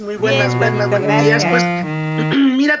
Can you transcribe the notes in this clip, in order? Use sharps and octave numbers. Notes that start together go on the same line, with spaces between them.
B2
D3
F3
D#3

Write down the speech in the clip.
Muy buenas, buenas, buenos días. Pues Mira,